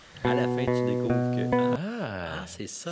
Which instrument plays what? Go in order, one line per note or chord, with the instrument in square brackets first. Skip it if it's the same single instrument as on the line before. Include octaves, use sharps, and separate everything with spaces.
[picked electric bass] B2
B2
B2
B3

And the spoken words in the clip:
à la fin, tu découvres que. Ah, Ah, ah, c'est ça.